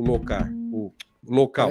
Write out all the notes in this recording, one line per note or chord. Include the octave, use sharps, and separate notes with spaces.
D#3
E4
B3
C#4
A#3